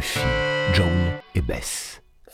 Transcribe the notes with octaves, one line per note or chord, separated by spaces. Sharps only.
D3 C5 B5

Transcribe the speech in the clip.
filles, Joan et Bess.